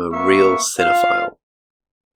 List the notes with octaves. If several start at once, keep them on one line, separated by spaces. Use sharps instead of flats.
A#3 B3 E5 C#6
F4 F5